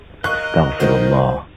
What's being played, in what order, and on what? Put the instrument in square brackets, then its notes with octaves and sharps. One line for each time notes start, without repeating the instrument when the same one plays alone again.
[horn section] A#4 D#5 [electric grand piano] F5 C#6 [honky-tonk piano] F#6
[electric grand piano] D#3 F#4 [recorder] C5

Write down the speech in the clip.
استغفر الله